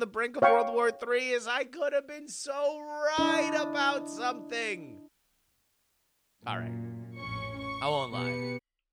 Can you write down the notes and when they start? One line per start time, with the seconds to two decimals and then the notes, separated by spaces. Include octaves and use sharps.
0.42 C#5 F5 G5 C#6
3.18 D4 E4 D#5
6.43 F#2 A#2
7.18 A1 F2 C#4 C#6
7.59 C#6
8.11 B2 B3 G4 B4 C#7